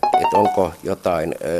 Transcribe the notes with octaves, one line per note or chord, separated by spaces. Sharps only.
G#5
F#5
A#5
A5
F#5